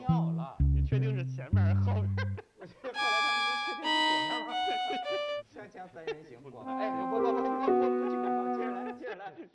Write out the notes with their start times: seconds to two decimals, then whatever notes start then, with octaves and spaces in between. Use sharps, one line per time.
0.09 E3
0.60 C#2
0.92 C3
1.53 G2
2.96 G#5 D6
3.83 D#4 B5
4.50 F#5
5.05 D5
6.60 C4
7.16 G4 A#4
7.67 B3 F#4